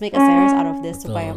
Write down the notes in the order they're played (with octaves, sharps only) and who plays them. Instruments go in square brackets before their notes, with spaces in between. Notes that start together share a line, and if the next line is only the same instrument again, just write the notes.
[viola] C#4